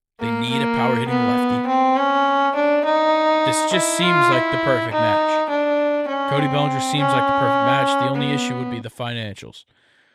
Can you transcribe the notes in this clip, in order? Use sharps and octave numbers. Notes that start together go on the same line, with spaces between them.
A#3
A#3
B3
C4
C#4
D4
D#4
E4
F4
E4
D#4
D4
C#4
C4
C#4
B3